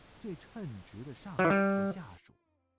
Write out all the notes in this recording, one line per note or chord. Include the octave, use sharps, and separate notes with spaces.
F#3
E3
G3